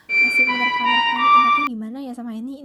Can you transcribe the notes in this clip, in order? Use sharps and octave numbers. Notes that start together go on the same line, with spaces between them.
D7
B5
A#5
D6